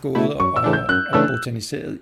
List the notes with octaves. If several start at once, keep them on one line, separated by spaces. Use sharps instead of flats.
B2 A3 E4
F#2 C#6
E6
C#3 E3 A3 D4
G6
F#2 F#6
C#3 E3 A3 D4 E6